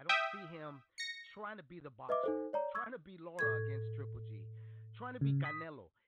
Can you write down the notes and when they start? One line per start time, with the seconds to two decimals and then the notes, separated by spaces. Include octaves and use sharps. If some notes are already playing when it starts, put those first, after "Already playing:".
0.09 E5 G5 D#6
0.98 A#6 C#7
2.09 B4 D#5 E5 D6
2.23 D#4 A4 C5
2.53 C#5 D5 A#5
2.75 C#6 E6 G#6
3.39 A2 A4 G#6
5.21 C#3
5.44 D#6 B6